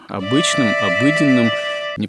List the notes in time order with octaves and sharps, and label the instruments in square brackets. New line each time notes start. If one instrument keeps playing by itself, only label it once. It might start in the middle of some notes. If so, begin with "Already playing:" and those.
[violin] D5 [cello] E5